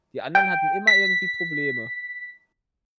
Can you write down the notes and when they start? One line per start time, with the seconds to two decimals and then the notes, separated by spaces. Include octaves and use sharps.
0.35 G5
0.87 B6